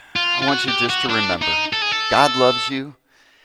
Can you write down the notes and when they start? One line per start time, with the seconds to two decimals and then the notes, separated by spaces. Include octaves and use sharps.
0.16 F4
0.42 F4
0.48 F#4
0.68 G4
0.89 F#4
1.10 D4
1.42 D#4
1.73 A4
1.82 G#4
1.91 A4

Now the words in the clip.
i want you just to remember god loves you